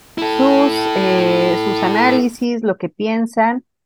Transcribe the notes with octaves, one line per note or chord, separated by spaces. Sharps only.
E4 A4